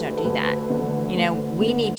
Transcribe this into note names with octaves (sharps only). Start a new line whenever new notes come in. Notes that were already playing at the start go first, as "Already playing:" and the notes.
Already playing: D2 D3 A3 G4 A4 B4
A4
D2 B4
D3 A3
D2
D3 A3